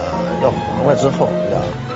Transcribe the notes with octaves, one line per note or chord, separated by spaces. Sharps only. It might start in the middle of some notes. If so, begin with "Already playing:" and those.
Already playing: C#4
A#1 A#5
G#3 G#5
A#5
A#2
G#5
A#1
A#1 D#5
F5
A#1
D#5
F3 D#5
F3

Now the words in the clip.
要黄了之后，你知道？